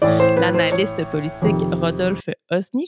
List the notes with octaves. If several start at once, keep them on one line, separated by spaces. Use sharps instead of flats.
A2 E3 D5
C5
B4
C5
C#5
F2 C3 D#3